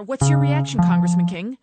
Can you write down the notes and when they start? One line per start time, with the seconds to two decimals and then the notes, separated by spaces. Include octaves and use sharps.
0.21 C#3
0.79 F3